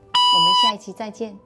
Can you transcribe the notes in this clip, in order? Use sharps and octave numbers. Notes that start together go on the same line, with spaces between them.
B5